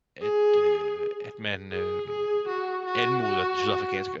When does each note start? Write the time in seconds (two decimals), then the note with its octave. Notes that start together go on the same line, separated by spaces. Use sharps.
0.22 G#4
1.72 G#4
2.10 G#4
2.48 F#4
2.85 F#4
3.23 F#4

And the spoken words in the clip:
at, øh, at man øh, anmoder den sydafrikanske